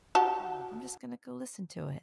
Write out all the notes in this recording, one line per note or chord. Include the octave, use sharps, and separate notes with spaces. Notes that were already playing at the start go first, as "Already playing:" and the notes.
F#4 G4 A5